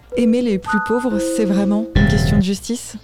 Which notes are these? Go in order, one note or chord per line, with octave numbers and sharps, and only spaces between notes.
B4
A5 D#6 F#6
E4 C5
D#1 F#2 C3 A6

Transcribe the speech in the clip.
Aimer les plus pauvres, c'est vraiment une question de justice?